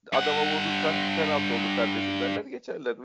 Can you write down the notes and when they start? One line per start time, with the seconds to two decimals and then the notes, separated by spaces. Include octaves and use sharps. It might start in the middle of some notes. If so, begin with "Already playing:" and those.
0.13 G2 F#5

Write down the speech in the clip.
Adama vurdursan penaltı olur kardeşim derler. Geçerler.